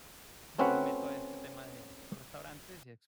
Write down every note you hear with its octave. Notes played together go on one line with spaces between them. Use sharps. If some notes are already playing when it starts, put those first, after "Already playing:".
A3 C4 C#4 F#4 B4 F#5